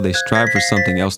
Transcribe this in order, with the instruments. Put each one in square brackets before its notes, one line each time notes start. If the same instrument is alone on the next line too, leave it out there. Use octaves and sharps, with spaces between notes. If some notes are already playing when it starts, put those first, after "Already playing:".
Already playing: [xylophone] C5
F5 F#6 G#6
C5 G#6 A#6
B6
F5 A#6 C7
C5 A6 B6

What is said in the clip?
they strive for something else